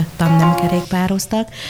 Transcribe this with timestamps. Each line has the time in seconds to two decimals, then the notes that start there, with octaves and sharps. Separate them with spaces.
0.25 C#4
0.42 C#4 F4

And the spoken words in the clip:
tandemkerékpároztak,